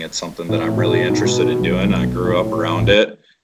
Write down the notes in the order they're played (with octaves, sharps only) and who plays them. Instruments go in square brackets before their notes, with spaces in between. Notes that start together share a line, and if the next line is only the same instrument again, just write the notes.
[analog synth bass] A2
B2
G#2
B2
B1
A2
D#1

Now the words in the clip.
It's something that I'm really interested in doing. I grew up around it